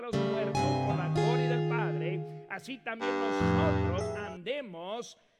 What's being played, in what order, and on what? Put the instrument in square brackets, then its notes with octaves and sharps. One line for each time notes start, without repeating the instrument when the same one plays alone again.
[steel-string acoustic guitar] C#3 G3 A3
G2 C3 G#5
[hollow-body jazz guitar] D#3 F5
[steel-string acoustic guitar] F4 G#4
[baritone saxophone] G2
[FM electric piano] F2 A2
G#4 E5